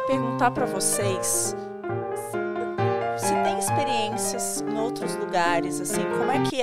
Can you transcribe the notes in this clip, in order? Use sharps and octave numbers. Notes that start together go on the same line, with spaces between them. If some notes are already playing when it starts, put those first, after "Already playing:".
Already playing: C5
C3
D#3 G#3
D5
A#2 C5
F4
G#3 G4
F4
A#2 G4
G4
G#4
G#3 F4
F4
A#2 G4
F5
G3 G#5
F5
G5
A#2 G#5
G#5
G3 G5
D#5
F5
D3 G4
G#4
G4
F3 G#3
D3 F4
F3 G#3
A#4
G#4
C3 G4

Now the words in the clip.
perguntar para vocês se tem experiências em outros lugares, assim, como é que